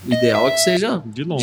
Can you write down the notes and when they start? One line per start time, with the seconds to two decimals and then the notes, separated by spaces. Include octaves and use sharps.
0.12 D#5
0.35 E5